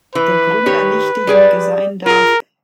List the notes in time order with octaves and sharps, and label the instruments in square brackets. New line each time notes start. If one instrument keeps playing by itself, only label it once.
[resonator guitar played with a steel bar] E3 [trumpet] B4
[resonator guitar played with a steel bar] D#3 G4 C#5
G3 G#4 D5
[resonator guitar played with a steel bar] F4 G#4 [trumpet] A#4